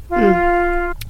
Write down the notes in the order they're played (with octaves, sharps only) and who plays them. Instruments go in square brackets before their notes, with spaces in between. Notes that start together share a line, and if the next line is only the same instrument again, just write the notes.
[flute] F4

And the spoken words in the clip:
Mm.